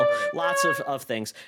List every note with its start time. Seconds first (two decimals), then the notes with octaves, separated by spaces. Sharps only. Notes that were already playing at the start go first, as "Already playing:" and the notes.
Already playing: D5
0.41 C#5